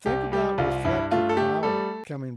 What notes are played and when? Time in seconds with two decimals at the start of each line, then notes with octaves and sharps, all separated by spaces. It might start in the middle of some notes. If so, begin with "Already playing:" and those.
0.06 C2 G4
0.32 G3 G4
0.58 C2 F4
0.85 G2 E4
1.11 A3 F4
1.29 A4
1.37 A3 G4
1.63 G3 A4